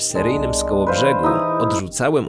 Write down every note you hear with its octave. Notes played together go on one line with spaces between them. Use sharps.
D1 D2 G#3 D4
C2 B3
E3 B4 C5 F5
D#4 E4 D#6